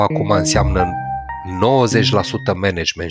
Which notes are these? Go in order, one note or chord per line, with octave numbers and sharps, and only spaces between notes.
D#3
D#4
C2
G5
A#5
C3
A#6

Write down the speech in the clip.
acum înseamnă 90% management